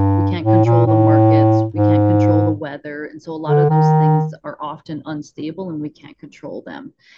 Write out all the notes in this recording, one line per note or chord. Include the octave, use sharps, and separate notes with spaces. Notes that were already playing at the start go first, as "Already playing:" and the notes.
Already playing: G2
A2
A#2
A2
G#2
D3
D#3